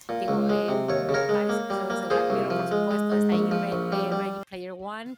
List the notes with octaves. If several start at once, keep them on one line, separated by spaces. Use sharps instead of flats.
A#2
C#2
G#3
C3
D#2 C#5
C#3
A#4 C#5
G#3
A#3
G3
A#3
A#2 G#4 C5
C2
F3
G#3
G#3
G#2
A#1
F3
A#1
G3
G3